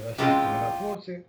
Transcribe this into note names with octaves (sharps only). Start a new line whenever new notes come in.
C3 E3 G#3 C#4 F4 G4